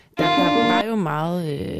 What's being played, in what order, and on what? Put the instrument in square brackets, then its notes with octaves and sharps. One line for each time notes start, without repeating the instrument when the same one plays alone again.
[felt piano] D#3 [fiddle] F4
[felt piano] D4
A#3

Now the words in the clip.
Der, der var jo meget